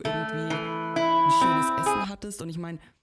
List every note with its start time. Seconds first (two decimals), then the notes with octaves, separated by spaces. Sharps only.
0.05 A3
0.50 E3
0.96 E4
1.41 C4
1.86 G#4